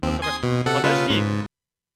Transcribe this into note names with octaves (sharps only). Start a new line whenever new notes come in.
D#2 C4
G#5 C6 D#6
B2
C3 A4 F#5
C#3 F4 B4
G#2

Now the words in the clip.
Тот такой, подожди,